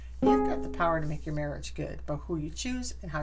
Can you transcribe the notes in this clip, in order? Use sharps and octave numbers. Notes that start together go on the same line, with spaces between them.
C4 G#4